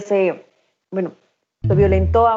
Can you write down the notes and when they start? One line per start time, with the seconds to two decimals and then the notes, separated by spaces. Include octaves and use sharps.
1.64 A2
1.72 D3
1.81 E2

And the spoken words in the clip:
se, bueno, se violentó a